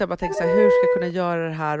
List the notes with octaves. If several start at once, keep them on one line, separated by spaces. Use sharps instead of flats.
A5
G4
D#5
B4